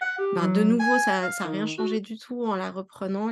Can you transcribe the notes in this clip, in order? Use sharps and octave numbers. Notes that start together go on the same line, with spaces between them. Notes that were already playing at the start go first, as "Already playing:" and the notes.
F#5
G4
F#3
G#5
F5
D#3
F#4